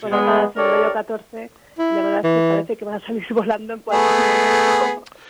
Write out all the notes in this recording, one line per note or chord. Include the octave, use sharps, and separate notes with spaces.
G#3 B3
D4 G4 A4 A#4 C#5 D5
E4
E3
A3 B3 G#4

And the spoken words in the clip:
colocadas en el hoyo 14, la verdad es que parece que van a salir volando en cualquier momento